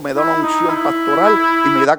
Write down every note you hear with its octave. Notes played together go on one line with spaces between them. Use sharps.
E4
D#4
E4